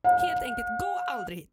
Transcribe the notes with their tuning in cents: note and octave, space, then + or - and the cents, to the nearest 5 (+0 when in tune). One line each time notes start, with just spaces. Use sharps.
F5 +45